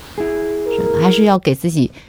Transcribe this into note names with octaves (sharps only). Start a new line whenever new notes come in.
E4 G#4
A#4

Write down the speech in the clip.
是的，还是要给自己